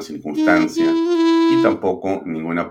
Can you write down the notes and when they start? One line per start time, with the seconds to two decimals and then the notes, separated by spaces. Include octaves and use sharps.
0.36 D#4
0.76 E4
1.06 F4
1.15 E4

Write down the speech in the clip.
circunstancia, y tampoco ninguna